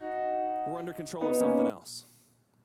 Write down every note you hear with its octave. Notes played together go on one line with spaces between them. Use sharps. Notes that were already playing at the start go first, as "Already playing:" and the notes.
Already playing: D#4 F#4
B3 D#4
A#3 C#4